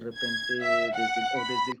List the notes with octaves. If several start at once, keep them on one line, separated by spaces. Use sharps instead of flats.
G#6
E5
F#5
B5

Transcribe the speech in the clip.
repente, desde, o desde el